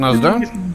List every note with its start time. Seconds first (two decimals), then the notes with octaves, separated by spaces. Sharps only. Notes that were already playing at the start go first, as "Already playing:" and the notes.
0.10 A#3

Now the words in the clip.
нас, да?